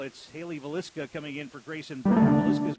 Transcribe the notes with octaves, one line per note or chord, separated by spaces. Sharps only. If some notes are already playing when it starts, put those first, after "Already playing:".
G3
A#3
A3
D3
D4